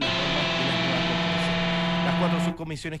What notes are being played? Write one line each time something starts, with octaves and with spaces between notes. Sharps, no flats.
F3 E4